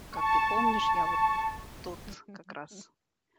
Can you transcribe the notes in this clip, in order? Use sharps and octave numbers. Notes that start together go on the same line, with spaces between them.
A5 C#6